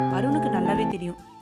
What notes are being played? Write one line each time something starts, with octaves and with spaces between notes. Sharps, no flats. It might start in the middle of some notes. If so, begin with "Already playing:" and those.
Already playing: C3 G#5
C3
A3
A3
E3 A5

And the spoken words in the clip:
அருணுக்கு நல்லாவே தெரியும்.